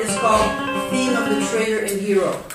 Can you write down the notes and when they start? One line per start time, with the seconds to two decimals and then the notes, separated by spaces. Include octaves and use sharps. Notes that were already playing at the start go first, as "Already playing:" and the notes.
0.08 G3
0.17 C5
0.24 G3
0.42 C#4 C#5
0.59 C#4
0.67 C5
0.75 G3
0.92 G3
1.08 C#4
1.26 C#4
1.41 G3